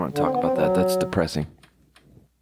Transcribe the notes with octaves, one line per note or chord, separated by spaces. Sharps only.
D3
C4
B3
C4
F#3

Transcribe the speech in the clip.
want to talk about that. That's depressing.